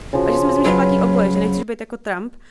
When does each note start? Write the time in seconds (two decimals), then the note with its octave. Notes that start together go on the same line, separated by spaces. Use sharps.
0.13 C#3 F3 F#4
0.65 F#3 B4 F5 F#5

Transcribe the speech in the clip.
A že si myslím, že platí oboje, že nechceš být jako Trump,